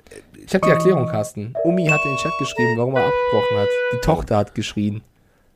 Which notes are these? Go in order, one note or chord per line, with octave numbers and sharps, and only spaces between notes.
E3 D#5 C#6
A#4 D5 E5
C#6 E7
A4 A#5
B4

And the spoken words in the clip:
Ich habe die Erklärung, Carsten. Umi hat in den Chat geschrieben, warum er abgebrochen hat. Die Tochter hat geschrien.